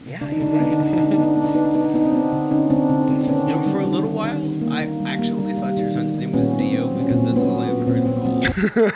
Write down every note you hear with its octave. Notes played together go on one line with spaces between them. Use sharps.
D3 D4
D#4
D3 D4
D#4
B3 D4
D#4
D3 D4
D#4
D3
D4
B3 D#4
D4
B3 D#4
D4
B3 D#4
D4
B3 D#4
D4
B3 D#4
C4 D4
B3
D3
D3 C#4 D#4
D3 C4 D4
D3 C4
D3 C4
D4
D#3 B3 C#4
D#3
G3
D#3
D#3
D#3
D#3
A#3
D#3
G3
A#3
G3
G3
D#3
D#3
G3
A#2 B3 C#4
B3
C4
B3
F#3
C#4
A#2 C4
F#3
B3 C#4
F#3
B3
B3
A#2 C4
A#2 B3
F#3 C4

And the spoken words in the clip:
Yeah, you're right. That's the You know, truth. for a little while, I actually thought your son's name was Neo because that's all I ever heard him called.